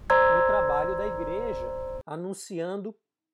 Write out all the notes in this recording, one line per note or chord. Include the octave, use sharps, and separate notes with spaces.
C5 D5 A#5 C6 E6 G#6